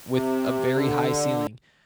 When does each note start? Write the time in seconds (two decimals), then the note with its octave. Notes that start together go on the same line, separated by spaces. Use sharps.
0.11 C3
0.74 D3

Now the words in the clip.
with a very high ceiling.